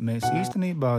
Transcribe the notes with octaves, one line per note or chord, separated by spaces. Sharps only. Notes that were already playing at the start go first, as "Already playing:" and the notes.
B2 F#5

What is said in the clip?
mēs īstenībā